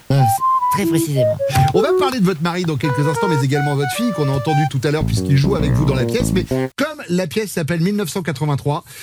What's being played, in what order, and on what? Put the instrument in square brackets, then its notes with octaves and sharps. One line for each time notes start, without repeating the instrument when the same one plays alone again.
[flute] G5
C6
B5
E4
D#5
C#5
G5
A4
F#4
[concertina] B4
B4
A#4
F#5
F#5
D5
G5
[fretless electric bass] A1
F#2
C#2
B1
A#2
A1
C3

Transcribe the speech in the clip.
Ouais. Très précisément. On va parler de votre mari dans quelques instants, mais également votre fille qu'on a entendu tout à l'heure puisqu'il joue avec vous dans la pièce. Mais comme la pièce s'appelle 1983,